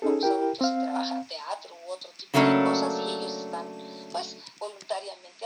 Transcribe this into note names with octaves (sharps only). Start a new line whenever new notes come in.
C#4 D#4 G#4 A4
E4 G4 A#4 G5
C4 F5
C#3 F#3 A3 A#3 C#4 D4